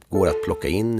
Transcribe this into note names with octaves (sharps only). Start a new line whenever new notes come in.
A4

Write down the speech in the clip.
går att plocka in